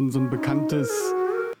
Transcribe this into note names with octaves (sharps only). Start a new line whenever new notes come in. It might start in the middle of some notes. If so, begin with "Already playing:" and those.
C#4
F#4
D#4
C5
A#4
G#4
F#4
A#4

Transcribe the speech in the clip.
ein- so ein bekanntes